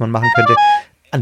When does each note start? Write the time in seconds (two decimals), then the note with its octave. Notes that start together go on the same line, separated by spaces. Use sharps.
0.23 A#5
0.35 F5
0.46 D5
0.57 G#5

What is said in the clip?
man machen könnte. An